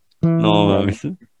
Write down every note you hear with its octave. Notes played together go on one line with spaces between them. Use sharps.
E3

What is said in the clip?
No, mames.